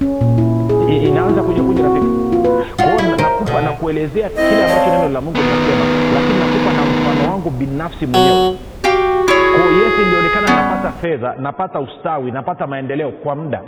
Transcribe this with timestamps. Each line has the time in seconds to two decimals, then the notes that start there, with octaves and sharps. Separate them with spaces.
0.01 C#4
0.21 A#2
0.38 E4
0.69 G#4
0.83 F4
1.05 F#4
1.29 E4
1.58 C4
1.76 F#4
2.02 A#3
2.32 F4
2.44 B4
2.79 F4 F#4
2.98 E4
3.18 A#4 C5
3.46 B2 D3
4.37 C4 E4 D#5
4.67 C#5 D5 F5 A5
5.35 D#3 B3
8.14 F#3
8.84 F#4 G4 F5 G5
9.28 E4 G#4 C#5
10.47 G3 B3 C#4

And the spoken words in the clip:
I, inaanza kuja kuja rafiki. Kwao nakupa nakuelezea kile ambacho neno la mungu linasema lakini nakupa na mfano wangu binafsi mwenyewe. Kwao yesi ilionekana napata fedha napata ustawi napata maendeleo kwa muda.